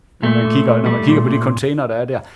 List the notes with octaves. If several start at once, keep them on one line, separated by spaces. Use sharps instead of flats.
A#2 A3
A#2
A#2
G3
A#2
A#2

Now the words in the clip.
når man kigger, når man kigger på de container, der er der.